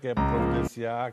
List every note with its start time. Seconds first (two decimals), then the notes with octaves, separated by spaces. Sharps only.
0.17 C#2 A#5
0.37 C#3 F3 A#3